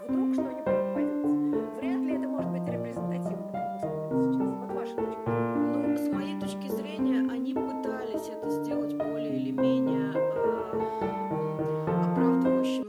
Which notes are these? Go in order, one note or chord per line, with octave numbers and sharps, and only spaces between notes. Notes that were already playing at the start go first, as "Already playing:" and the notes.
Already playing: D5
C4
D#4
G3 C5
D4
D3
A3
C4
D#4
F3 D#5
A#2 D5
F3 D5
G3 D#5
G3 F5
D#3 D#5
C3 A#4
G3 A4
A#3 G4
A3 A4
A#2
D4
D4
G3
G3
A3
C4
C4
D#4 A4
A3
A4
D#4
D3 A#4
D3 D5
D3 D#5
C3
C3 C5
D#3 A#4
D#4 C5
A#4
A3
A4
A3
A4
G3 A4
D#3
D#3
F3 A4
C4 A#4
D#4 C5